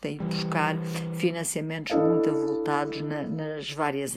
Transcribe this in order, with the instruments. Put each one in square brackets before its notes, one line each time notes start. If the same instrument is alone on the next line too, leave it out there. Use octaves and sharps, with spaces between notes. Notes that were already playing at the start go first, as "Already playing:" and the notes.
[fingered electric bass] E3 G3
[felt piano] D4 E4 A4 D#5 F5